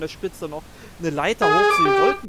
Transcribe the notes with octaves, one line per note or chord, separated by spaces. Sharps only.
G#4
D6
G4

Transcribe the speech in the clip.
der Spitze noch eine Leiter hoch zu den Wolken